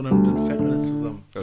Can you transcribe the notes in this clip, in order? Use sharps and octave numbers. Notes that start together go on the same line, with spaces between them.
D2 G3
A3
D3